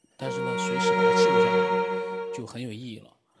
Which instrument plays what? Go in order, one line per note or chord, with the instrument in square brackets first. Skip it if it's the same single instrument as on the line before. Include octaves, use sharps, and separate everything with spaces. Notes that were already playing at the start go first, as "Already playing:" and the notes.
[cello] F#3 A#4